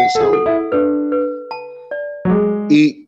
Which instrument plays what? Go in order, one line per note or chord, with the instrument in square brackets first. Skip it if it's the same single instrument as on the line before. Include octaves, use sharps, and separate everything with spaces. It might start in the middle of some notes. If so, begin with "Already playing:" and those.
Already playing: [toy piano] F#5
[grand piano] A4
G#4
[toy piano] A4
[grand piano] E4
[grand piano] D4 [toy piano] B4
[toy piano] B4
A5
D5
[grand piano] F#3
[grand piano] G#3 [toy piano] G#4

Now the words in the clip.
Esaú. Y